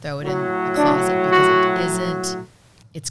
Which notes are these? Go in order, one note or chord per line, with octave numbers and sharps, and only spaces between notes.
A2 F#3
D4
F#4